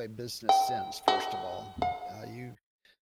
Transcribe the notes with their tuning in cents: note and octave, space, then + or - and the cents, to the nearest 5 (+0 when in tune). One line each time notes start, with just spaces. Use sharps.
G5 -25
F#4 +40
F5 +45